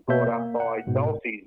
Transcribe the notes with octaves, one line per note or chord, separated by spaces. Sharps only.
B2 A#3 C#5 E5 G6
A#3
F#5
G#2 B2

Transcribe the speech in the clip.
brought up by Dulcie's